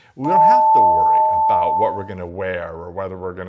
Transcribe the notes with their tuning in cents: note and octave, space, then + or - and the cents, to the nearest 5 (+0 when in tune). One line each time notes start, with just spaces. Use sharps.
D#5 +0 A5 +0